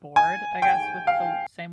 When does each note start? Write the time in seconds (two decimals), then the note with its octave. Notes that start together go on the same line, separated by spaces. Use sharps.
0.16 G#5
0.62 G5
1.07 F5